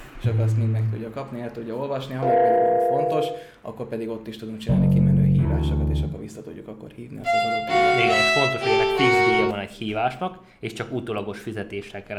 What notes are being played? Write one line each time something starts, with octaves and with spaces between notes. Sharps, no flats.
A2
F4 G#4 A#4 B4 E5 F5
F#1
D2 E3
F5
F#4 F5
E5
G4 A4
F#4 A#4